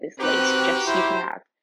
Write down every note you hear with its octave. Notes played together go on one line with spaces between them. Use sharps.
C4 D#4 F#4 G4 B4 F#6
E4 C5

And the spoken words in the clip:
this lace just so you could have